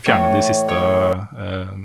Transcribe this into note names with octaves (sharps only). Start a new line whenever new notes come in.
A2 E3 C#5
C#5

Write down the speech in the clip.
fjerne de siste uh,